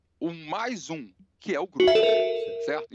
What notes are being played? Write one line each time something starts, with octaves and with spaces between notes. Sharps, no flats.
F#4
E5
A4
A#4